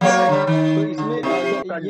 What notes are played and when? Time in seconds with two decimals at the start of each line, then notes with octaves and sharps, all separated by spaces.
0.01 F#3 A#3 C#5
0.29 D3 G3
0.47 D#3
0.98 D3
1.23 C3